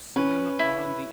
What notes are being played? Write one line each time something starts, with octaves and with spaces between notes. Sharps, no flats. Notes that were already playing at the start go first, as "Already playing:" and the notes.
C#4 B4
E4